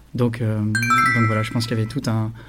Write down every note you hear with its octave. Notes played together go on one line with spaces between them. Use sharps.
G6
D7
E6
C7
B6